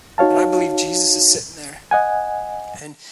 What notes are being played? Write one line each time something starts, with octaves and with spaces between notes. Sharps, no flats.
D#4 F#4 C#5 F5 A5
D#5 F#5 G#5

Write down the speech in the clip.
And I believe Jesus is sitting there. And,